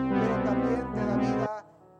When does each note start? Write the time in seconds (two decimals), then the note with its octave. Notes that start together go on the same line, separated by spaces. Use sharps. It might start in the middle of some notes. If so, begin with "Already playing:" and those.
Already playing: C2 C4
0.10 B2 G3 B3
0.31 C2 B3
0.52 B2 G3
0.73 C2
0.93 B2 G#3
1.14 C2 C4